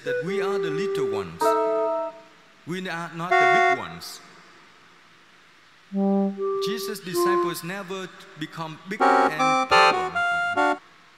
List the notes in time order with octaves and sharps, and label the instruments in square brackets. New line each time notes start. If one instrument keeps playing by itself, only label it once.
[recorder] B4
G4
[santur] D#4 E5 [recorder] A4
[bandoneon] F#4 F5
[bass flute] G3
G4
F4
[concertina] C4 C#4 F#4 G4 A#4
C4 D6
G4 A4 C5 D5 D#6 F6
F#4
F5
D4 F#4 F5